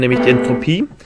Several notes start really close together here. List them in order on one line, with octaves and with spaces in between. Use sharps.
B3 A3 G4